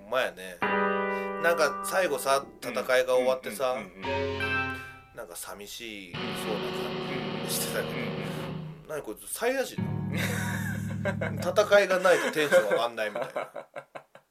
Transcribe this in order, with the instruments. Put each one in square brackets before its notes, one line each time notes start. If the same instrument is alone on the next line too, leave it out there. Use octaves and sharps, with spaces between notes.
[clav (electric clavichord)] G3 G#4 [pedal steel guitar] G4 B4 D#5
[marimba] F#2 G#4 C#5 [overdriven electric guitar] C3
[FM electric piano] G5 E6
[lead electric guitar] D#2 F#3
[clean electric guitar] D2 G#2 F#3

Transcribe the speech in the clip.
ほんまやねなんか最後さ戦いが終わってさなんか寂しいそうな感じしてたけど、何こいつサイヤ人なの？戦いがないとテンション上がんないみたいな。